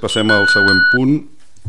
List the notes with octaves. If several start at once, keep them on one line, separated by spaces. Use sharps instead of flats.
F#7
F#6
F#6
F#6